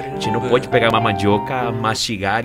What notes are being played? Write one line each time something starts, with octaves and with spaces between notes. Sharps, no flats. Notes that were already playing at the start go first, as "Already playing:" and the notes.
Already playing: C3 G5
G3
A5
G5
C3
C3 F5
F5
C3 G5
C3 A#5
C3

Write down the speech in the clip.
gente não Caramba. pode pegar uma mandioca, mastigar